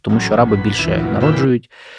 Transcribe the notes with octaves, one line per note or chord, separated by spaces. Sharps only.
A1 F#3
B4
D2 E3 E4
F#2 A#2 B3 F4
A#2 E3 E4 G5 B5 E7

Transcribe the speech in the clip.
тому що араби більше народжують